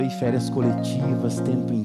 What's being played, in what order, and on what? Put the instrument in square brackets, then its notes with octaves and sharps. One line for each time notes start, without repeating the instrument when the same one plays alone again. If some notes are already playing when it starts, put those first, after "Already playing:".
Already playing: [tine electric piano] F#3 F5
A#2 F3 A#3 C#4
A#2 F3 A#3 C#4 D#5
F5
D#5
A#2 F3 A#3 C#4
A#2 F3 A#3 C#4